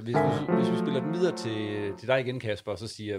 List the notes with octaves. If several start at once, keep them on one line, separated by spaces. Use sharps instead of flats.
G#1 D3 A#4 E5 G#5 B6
F3 F#3 A3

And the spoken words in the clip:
Hvis, hvis, hvis vi spiller den videre til, til dig igen, Kasper, og så siger,